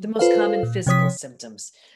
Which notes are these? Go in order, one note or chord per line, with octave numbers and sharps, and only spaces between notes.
F4 A4 B4 C5 F5
A#2
C3 F3 C#5 D#6 B6